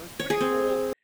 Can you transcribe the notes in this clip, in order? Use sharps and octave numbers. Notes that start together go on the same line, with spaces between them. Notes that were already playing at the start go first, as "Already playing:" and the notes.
C#5
G#4
C4